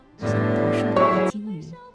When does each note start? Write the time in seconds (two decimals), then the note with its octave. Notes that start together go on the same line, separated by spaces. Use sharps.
0.21 A2 D3 G3 B3
0.96 F#3 E4 G#4 C#5